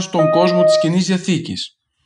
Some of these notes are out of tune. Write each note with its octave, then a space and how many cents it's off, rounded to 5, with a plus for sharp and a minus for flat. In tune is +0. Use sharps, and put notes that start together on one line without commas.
D#5 +0